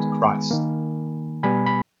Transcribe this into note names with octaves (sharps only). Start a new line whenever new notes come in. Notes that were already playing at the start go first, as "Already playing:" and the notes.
Already playing: D#3 G#3 B3 G#5 B5
D#3 A#3
B2 G3 B3 G#5 B5
B5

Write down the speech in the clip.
to Christ.